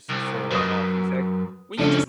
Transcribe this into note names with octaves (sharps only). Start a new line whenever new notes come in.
C2
F#2 B4 D#6
C#3 F3 A3 C#4 D4